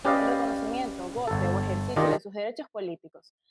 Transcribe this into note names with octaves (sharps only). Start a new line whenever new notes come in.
C#4 G4 B4 D5 D#5 F5
G1 A4
D#3 D4 F4 G4 D#5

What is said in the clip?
el reconocimiento, goce o ejercicio de sus derechos políticos.